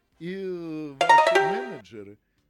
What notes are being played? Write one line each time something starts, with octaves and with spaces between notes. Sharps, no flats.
F5
A#5
D#5
E5
G4